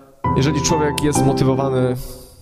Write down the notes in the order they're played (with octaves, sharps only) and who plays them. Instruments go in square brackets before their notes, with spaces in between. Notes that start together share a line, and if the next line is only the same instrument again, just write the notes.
[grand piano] E2 C3 E3 B5
A5
C3 E3 G3 C4 G5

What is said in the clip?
jeżeli człowiek jest motywowany